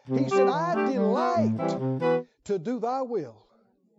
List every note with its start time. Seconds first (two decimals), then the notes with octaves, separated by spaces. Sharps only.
0.08 C3
0.30 G3 C4 G4
0.51 E3
0.72 A3 D4 G4
0.94 G3
1.15 B3 F#4
1.36 A2
1.57 E3 G3 C4 E4
1.78 C3
1.99 E3 B3 F#4 B4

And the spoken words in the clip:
He said, I delight to do thy will,